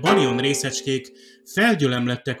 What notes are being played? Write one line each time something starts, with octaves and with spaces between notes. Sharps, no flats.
A#3 C4 G4 A4 D5 F#5